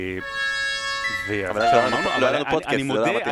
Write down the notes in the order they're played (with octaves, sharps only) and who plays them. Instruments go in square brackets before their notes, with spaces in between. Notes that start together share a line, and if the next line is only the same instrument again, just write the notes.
[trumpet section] A4 C#5
[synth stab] B6
[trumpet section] A#3 A4 A5 [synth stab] F5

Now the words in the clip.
אה, ואז אבל אז עכשיו לא אמרנו, לא אבל לנו אני- לא מודה.